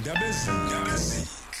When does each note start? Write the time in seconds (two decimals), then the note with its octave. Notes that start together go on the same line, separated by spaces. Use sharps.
0.16 F1 A5
0.47 G2 D#4
0.87 A#1 E2 D#3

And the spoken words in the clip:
ndabezini ndabezini